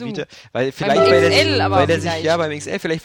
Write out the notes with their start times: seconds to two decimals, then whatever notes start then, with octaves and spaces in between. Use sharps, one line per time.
0.96 G2 G4 E5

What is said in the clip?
Vita, weil vielleicht, weil der XL sich, aber weil der sich, ja, beim XL, vielleicht,